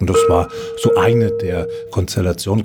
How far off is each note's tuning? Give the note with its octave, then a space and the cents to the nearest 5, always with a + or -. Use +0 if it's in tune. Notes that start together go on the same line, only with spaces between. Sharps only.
A#4 -30
A#4 +0